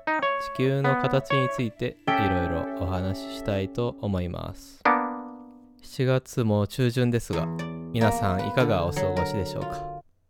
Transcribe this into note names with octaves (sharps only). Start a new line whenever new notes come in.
D#4
C#5
B3
C#5
C#4 G4 A4 E5 G5
A#3 B3 D4
E2
D5
A#3
B4
D3
F#3
A#4
F4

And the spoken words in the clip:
地球の形についていろいろお話ししたいと思います。7月も中旬ですが 皆さんいかがお過ごしでしょうか？